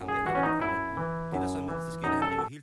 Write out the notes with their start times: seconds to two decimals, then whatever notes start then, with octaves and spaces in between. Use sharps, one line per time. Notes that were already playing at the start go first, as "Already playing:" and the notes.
Already playing: F#2
0.08 G#4
0.26 E3 F#4
0.35 C#4
0.43 D#4
0.61 F#2 E4
0.97 E3
1.32 F#2
1.68 E3
2.04 F#2 D#4
2.22 A4